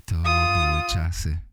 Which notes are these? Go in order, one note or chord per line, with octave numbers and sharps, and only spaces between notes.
F4 D#6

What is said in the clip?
to były czasy.